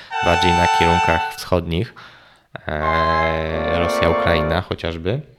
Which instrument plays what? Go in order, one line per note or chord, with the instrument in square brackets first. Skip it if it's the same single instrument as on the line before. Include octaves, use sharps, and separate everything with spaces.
[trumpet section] A4 F#5 G5 A5
E5 G#5 C6
A3 A#3 C4 F4 D5 C#6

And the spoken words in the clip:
bardziej na kierunkach wschodnich, e, Rosja, Ukraina chociażby.